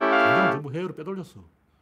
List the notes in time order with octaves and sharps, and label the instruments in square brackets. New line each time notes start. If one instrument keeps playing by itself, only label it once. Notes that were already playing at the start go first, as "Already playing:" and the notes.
Already playing: [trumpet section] A3 C#4 E4 G4
F5